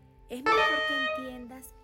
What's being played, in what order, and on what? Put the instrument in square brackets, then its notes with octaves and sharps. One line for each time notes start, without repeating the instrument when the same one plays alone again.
[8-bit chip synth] A4
D6
D#5